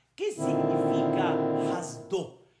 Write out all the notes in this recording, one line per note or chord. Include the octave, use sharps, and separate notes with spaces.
A#2 D3 D#3 A#3 C4 E4